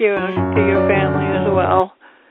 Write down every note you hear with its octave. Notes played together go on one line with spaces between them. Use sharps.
F#3 C#5
F#2
F#2
F#3 D5
D3
D3
F#3
F#2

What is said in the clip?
you to your family as well.